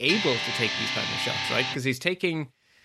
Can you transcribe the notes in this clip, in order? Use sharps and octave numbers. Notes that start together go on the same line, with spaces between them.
C3 D4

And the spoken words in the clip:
able to take these kind of shots, right? Because he's taking